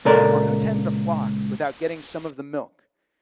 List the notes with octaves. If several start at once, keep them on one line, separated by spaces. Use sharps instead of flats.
C#2 A#2 A4 A#4 D5